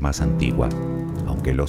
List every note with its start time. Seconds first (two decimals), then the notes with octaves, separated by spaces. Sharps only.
0.16 C2 C3 E3
0.60 E3
1.04 G1 F2 C#3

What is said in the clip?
más antigua, aunque lo